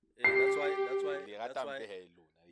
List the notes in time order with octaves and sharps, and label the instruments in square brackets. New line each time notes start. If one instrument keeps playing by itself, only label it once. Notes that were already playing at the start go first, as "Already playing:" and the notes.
[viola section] G4 [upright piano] C7